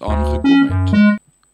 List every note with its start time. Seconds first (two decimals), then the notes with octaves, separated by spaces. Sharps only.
0.08 D2
0.44 C#4
0.70 F#2
0.93 G#3